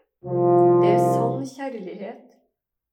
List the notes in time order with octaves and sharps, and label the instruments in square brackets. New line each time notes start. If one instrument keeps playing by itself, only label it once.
[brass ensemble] C2 F3